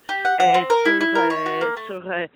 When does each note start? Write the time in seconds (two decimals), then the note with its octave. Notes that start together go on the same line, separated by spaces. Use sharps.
0.09 G4
0.25 F#5
0.40 F#5
0.54 C4
0.70 A#4
0.85 E4
1.01 E4
1.15 A#4
1.30 C#5
1.46 F#4
1.61 A#3
1.77 A3